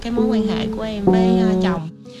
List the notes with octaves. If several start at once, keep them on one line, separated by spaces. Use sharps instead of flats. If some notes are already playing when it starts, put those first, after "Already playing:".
A3
F#3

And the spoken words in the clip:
cái mối quan hệ của em với à, chồng.